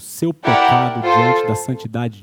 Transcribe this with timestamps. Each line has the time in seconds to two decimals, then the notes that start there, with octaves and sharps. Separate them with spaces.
0.44 E4 G4 A#4 D5 F#5
1.02 F4 A4 C5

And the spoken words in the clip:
seu pecado diante da santidade